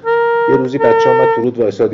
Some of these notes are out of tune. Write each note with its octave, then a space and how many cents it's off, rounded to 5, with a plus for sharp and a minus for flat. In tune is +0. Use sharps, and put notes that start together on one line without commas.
A#4 +5
A#4 -45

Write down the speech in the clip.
یه روزی بچه آمد تو رود وایساد.